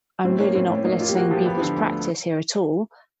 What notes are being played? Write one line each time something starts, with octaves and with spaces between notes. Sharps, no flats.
A2 C4
A#3 C#4
A2 C4
A2 C#4
A#3 D#4
A#3 F4
G4
A#3 F#4
F3 G4
B3 G4
D3
D2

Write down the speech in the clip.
I'm really not belittling people's practice here at all,